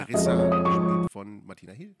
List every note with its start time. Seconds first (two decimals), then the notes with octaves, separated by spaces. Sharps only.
0.13 F2 F3 G#3 D#5
0.26 C#5
0.39 C#5
0.52 D#6
0.65 G#2 F3 G#3 C#6